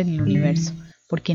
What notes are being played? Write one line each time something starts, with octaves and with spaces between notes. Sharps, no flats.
A2
G3
D3
E3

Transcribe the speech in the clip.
en el universo, porque